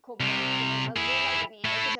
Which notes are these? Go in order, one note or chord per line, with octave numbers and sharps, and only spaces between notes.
C2 C3
E4 G#4
A3 E4